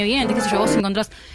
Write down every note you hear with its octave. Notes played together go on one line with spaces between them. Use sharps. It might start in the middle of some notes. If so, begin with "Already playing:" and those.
C#3 A3 B3 C5
G#5 E6 F#6 A6
F4 F#4 C5 D5 D#5 A5
D#3 G3 C4 D4 E4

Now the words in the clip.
evidentes, qué sé yo, vos encontrás,